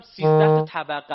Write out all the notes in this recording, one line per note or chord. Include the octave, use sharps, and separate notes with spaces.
D#3